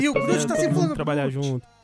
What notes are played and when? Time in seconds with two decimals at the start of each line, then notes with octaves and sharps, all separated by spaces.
0.16 C#5
0.32 A#3
0.55 D#5
0.71 E3